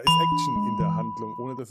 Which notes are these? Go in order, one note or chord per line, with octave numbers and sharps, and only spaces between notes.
E3 B5
D4
G#3
E3